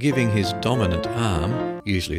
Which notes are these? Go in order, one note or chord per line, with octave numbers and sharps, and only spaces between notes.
F3 C5
A2 F5
A3 C#5
C5
C#5
A2 F4
F3
D#4
F4